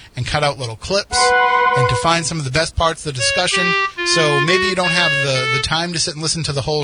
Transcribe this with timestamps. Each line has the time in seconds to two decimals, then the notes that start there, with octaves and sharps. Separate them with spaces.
1.13 B4 F#5 C6
3.19 C#5
3.52 G4
3.97 F4
4.47 F#4
4.82 C#5
5.34 A4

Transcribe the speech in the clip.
and cut out little clips and to find some of the best parts of the discussion. So maybe you don't have the, the time to sit and listen to the whole